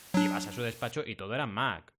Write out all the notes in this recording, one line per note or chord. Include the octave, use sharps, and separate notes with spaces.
F#3 D4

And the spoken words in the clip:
y vas a su despacho y todo era Mac.